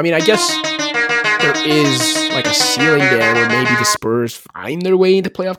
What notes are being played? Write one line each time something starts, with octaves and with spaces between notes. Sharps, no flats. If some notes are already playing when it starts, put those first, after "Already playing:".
D#4
F4
D#4
D#4
D4
A#3
A#3
G#3
A#3
D#4
F4
D#4
D#4
D#4
D#4
D4
B3
A#3
F#3
G#3
A#3
G#3
G#3